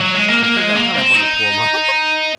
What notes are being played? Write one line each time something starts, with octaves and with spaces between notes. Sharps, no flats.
F#3
G#3
A#3
A#3
G#3
A#3
C4
D#4